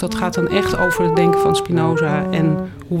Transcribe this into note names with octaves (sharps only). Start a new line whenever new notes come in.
A3
A#4
F#4
B4
A4
G4
B2
A#4
F#3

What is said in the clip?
Dat gaat dan echt over het denken van Spinoza en hoe